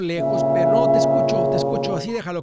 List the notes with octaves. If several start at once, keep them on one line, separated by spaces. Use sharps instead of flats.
G1 A#2 C#3 E5